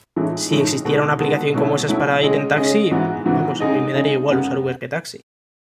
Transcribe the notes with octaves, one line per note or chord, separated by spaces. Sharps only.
A2 E3 G#3 D#4 A4
A2 E3 G#3 D#4 A4
B2 G#3 B3 D#4 A4
B2 G#3 B3 D#4 A4
B2 F#3 A3 C#4 E4
B2 F#3 A3 C#4 E4
C#3 G#3 C#4 G#4 D#5
C#3 G#3 C#4 G#4 D#5
G#2 E3 B3 F#4
G#2 E3 B3 F#4
C#3 G#3 D#4 G#4 D#5
C#3 G#3 D#4 G#4 D#5
F#2 C#3 G#3 B3